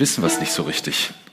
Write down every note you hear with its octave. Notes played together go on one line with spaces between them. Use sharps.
D#4 E4 A#4 E5 F#5 A5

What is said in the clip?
wissen wir es nicht so richtig.